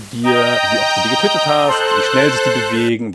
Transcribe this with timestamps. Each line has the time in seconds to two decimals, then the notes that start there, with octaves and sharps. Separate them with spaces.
0.23 D#5 G5 A#5 G6
1.66 A4 C5 F#6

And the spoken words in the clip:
dir, wie oft du die getötet hast, wie schnell sich die bewegen,